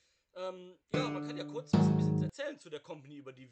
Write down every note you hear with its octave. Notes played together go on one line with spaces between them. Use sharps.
D3
G#2 D#3 F#3